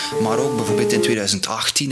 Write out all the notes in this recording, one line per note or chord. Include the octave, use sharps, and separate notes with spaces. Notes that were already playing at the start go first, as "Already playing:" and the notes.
Already playing: D4
D3
D4
G#3
F3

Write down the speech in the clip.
Maar ook bijvoorbeeld in 2018,